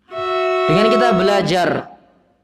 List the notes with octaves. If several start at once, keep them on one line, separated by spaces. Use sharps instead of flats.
F#4 E5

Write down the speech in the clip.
Dengan kita belajar